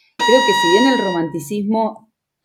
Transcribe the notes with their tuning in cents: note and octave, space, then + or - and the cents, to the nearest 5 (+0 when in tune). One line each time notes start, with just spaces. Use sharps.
A#5 +40